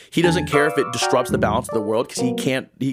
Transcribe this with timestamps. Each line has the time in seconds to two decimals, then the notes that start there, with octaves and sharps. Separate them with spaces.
0.24 E2 D3 G#5 A5
0.52 B4 D5 F5 C#6 D6 E6
1.02 F#4 D5 G5 A#5 F6
1.29 D#2 G#2 F#3
1.69 A4 D5
2.17 F#3 A#3 B3